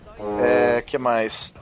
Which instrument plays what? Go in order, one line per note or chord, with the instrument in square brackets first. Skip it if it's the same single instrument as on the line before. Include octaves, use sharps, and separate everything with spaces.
[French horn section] G#2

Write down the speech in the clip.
É, que mais?